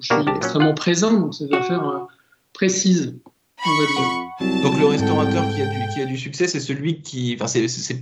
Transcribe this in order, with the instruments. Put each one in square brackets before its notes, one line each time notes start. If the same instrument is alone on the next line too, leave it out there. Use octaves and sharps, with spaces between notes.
[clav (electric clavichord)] B2 A#3 D4 F#4 G4 A#4
C2 G4 A5
A#2 F#3 C#4
F4 F#5
[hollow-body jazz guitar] F#4
[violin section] B5 C#6
[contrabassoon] F2 [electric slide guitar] F#5
[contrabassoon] C2 [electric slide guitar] F#3 [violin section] A5
[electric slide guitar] G#2 A4 F#5 [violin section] G5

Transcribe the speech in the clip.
je suis extrêmement présent, donc c'est des affaires euh, précises, on va dire. Donc le restaurateur qui a du, qui a du succès, c'est celui qui, enfin c'est